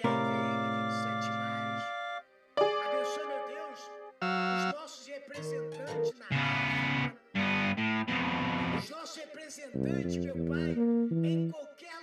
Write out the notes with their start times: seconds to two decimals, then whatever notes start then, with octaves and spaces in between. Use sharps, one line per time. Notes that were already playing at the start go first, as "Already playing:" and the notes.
0.04 A2 C3 A#4 D5 F5 D6
2.57 G#4 D5
4.22 F#3 F5 E6
5.34 D#3 C#5 A#5 C6
5.72 G#5 A5
5.87 D#3 F#3 A#3 B3 A4 A#4
6.32 C#3 B3
7.35 G2 B3
7.77 A2
8.08 F2 B2
9.74 C2
10.04 F2
10.35 E2
10.76 A#3
11.11 E3